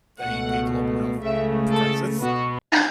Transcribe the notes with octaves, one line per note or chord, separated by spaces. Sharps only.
C#2 B2 A3 F#5
C#2 C#3 A3 E5
A4
B2 B3 F#4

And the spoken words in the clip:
a, a global health crisis